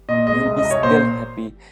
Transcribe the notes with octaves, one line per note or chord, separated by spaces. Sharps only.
A#2 D#5
G#3 D#5
C2
D#5
C2
C#5
A#2 C5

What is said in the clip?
You will be still happy